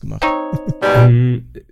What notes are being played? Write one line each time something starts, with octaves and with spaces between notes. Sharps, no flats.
C4 D#4 C#5
G#2 B2 G3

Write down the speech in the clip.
gemacht. ähm,